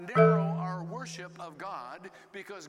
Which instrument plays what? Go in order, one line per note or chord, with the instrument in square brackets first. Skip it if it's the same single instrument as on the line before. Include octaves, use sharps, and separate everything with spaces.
[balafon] E3 A4 E5